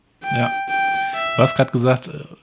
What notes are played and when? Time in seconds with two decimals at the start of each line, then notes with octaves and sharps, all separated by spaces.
0.24 G5
0.69 G5
1.15 E5